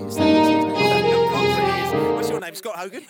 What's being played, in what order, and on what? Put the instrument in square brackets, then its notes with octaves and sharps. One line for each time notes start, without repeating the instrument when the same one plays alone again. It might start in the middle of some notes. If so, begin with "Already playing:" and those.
Already playing: [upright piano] G#2 G3 A#3 D4
[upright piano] G#2 G3 A#3 D4 [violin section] D#4
[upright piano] F2 C3 G3 [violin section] G#4
[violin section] A#4
[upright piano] F2 C3 G3 [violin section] G#4
[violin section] G4
[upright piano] D3 G#3 D#4 G#4 [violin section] A#3